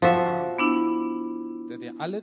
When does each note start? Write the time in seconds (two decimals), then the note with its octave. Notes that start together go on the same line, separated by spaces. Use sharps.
0.02 F3 F#4 E5
0.59 B3 D4 E4